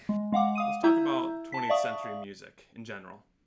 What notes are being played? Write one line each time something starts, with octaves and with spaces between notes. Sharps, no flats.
G#3
G#3 F5 F#5 D6
F5 D#6 D#7
E4 E5 A#5 E6 G6
A5 B6
D5 E5 F5 C#6 D#6